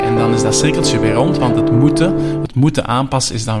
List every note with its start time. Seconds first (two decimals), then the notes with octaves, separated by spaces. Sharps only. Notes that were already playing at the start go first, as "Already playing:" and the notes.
Already playing: E4 G4
0.16 D3 C5
0.27 A4
0.37 C4
0.60 C4 A4
0.82 D3 E4
1.05 D3 D4
1.27 D3
1.50 E4
1.73 D3
1.95 E4
2.17 D3